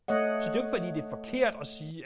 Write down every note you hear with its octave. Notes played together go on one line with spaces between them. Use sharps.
A3 C#5 D#5 F#5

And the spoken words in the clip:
Så det er jo ikke fordi, det er forkert at sige,